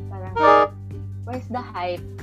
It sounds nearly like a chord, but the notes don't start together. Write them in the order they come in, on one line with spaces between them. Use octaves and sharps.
A#4 D#4 D5 G#4